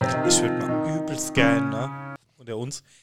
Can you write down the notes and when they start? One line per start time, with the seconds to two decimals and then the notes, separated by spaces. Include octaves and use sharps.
0.01 C3 C4
0.12 D#3 D#4
0.23 F3 F4
0.68 D#3 D#4
1.36 C#3 C#4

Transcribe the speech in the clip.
Ich würde mal übel scannen, ne? Unter uns,